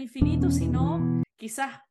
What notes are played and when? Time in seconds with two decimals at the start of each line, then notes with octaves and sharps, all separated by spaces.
0.21 E2 B2 D4
0.41 C#4
0.61 E3
0.74 D3
0.80 E3
0.99 B2